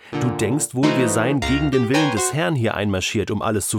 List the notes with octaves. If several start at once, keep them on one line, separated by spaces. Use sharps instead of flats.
A#2 D3
E3 A3 D#4 E4 F#4 C5
C#2 F5 A#5
G4
B4 C#5 G5 G#5 A#5 C6
F#4 C5